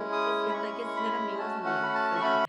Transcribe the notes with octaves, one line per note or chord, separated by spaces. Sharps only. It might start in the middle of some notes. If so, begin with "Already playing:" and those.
Already playing: G#3 C#4 E4 G#4
D#6
B5
G#3 C#4 E4 G#4 C#6
C#6
B5
A3 C#4 F#4 A5
F#5
B5
A5
C#6
A3 C#4 F#4 B5